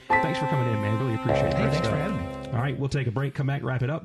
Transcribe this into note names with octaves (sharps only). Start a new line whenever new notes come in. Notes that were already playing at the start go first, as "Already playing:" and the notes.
C4 A5 B6
C#2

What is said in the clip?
Thanks for coming in, man. Really appreciate it. Hey, Great thanks for having me. All right, we'll take a break, come back, wrap it up.